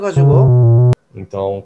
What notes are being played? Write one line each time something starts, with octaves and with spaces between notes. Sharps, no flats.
C#3
C3
B2
A#2
B2